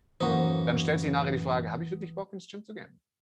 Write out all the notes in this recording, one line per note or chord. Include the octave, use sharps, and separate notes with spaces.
F#2 A2 E3 A3 A#3 D#4 F#4 C5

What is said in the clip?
dann stellt sich nachher die Frage, habe ich wirklich Bock ins Gym zu gehen?